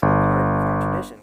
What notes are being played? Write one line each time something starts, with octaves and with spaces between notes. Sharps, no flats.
G1